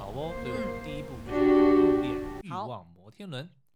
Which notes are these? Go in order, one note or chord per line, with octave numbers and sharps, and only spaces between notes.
A#3 C5
D4 F#4 G4